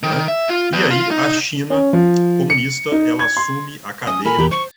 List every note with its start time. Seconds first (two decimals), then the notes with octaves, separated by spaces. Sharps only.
0.03 D#3
0.28 E5
0.49 F4
0.73 E2
0.91 F4
1.11 D#4
1.70 C#4
1.93 F3
2.50 C#7
2.92 D#4
3.19 G#6
3.37 C6
4.07 C#4 D#6
4.25 A4 A#4 G#5 B5
4.37 E2 G4 A#5
4.51 C5 C#6